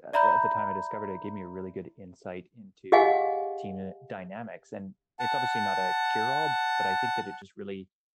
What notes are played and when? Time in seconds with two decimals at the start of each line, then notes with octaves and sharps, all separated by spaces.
0.13 D5 E5 A#5 B5 G6
2.92 G4 G#4 D#5 F5 F#5 G#5
5.19 F#5 A5